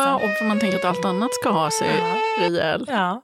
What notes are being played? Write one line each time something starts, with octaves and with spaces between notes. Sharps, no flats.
D#5
C#5
B4
A4